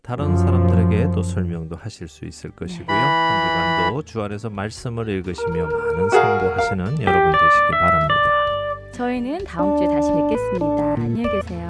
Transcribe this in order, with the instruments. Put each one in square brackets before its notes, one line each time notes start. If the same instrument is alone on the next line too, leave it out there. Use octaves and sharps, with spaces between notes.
[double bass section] F#2 F3
[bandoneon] E3 B5
[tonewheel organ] A#4
[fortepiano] F#4 G#4 F5
F5
[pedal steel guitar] G4
D5
E5
D5
[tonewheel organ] D4
B4
D4
A#2
D5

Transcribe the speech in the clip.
다른 사람들에게 또 설명도 하실 수 있을 것이고요. 한 주간도 주 안에서 말씀을 읽으시며 많은 상 고하시는 여러분 되시기 바랍니다. 저희는 다음 주에 다시 뵙겠습니다. 안녕히 계세요.